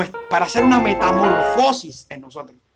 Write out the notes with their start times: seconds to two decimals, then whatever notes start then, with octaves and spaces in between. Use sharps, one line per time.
0.14 A#4
0.57 G#1 C4 F4 A5 C7 C#7
0.99 E4 F4 A4 C#5
1.23 G#4 D#5 F5 A#5 F#6